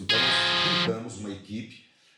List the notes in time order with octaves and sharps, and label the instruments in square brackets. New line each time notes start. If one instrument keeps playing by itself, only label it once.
[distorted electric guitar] F3 G#4